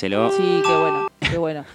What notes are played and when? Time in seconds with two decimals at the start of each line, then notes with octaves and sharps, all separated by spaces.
0.16 G4
0.64 A5 D6 E7